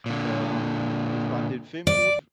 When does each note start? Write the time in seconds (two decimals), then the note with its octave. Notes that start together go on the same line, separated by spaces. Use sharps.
0.06 A#2 D3
1.87 D5